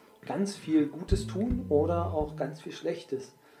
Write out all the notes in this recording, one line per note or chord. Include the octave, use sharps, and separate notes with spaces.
A2
F#2
D#3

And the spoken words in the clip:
ganz viel Gutes tun oder auch ganz viel Schlechtes.